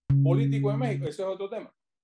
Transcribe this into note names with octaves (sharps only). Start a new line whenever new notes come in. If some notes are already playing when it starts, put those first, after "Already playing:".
C#3